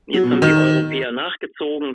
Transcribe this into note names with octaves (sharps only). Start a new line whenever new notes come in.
F#3
B2
F#3
D#3